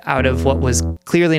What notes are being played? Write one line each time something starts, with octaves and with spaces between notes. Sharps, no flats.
E2